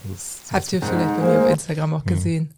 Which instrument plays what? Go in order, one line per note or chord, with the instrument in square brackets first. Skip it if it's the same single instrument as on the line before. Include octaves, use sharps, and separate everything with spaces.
[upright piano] G#2
[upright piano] G#3 A#3 [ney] C5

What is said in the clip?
Also Habt ihr vielleicht bei mir auf Instagram auch gesehen.